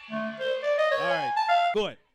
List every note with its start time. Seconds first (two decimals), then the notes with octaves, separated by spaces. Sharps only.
0.11 A3
0.40 C5
0.63 D5
0.78 D#5
0.91 C#5
1.10 G#5
1.37 A5
1.48 F5